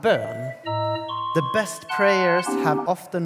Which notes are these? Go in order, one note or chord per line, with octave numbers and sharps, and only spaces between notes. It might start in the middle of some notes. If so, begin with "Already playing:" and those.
E5
A2 D#5 A#5 E6
C6 C#6
F#5 A5 C6 F#6
A#3 B3 C#4 D#4 G4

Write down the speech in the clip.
bön. The best prayers have often